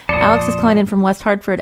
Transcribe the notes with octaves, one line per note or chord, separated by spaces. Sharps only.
F2 A#2 D5 A5 C6 D#6 C#7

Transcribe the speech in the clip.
Alex is calling in from West Hartford.